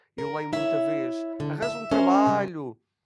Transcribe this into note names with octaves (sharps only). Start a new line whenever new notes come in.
A#4
E4 C#5 E5
D3
E5
C#4 A#4 C5
C3 G3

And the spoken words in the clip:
Eu leio muita vez. Arranja um trabalho.